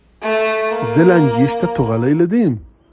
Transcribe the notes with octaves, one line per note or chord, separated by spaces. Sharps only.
A3
A#3